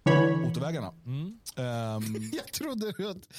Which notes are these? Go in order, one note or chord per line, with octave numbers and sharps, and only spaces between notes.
D3 E3 C#5 B5 G#6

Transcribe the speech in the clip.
motorvägarna. Mm. Ehm, Jag trodde att